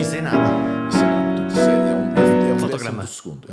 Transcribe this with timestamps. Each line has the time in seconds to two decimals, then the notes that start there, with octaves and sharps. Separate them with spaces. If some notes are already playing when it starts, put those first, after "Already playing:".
Already playing: E3 A#3 D4
0.32 A#2 G3 C#4 E4
0.93 F#3 C#4 E4
1.54 F#3 B3 E4
2.16 F#3 B3 D4